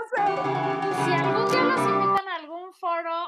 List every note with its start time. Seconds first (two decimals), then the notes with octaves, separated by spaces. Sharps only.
0.17 E2 F#4
0.26 G4
0.36 F#4
0.44 C#3 E3 G4
0.55 F#4
0.63 G4
0.70 E2 F#4
0.82 G4
0.91 F#3 F#4
0.97 C#3 E3
1.24 C3 G3 G4
1.50 F3 A#3 D4
1.77 C3 G3 G4